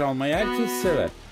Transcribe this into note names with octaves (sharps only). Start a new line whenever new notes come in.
B3 F#4